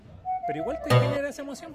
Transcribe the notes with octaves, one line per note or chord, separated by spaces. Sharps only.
F#5
F5
E5
E5
D5
B2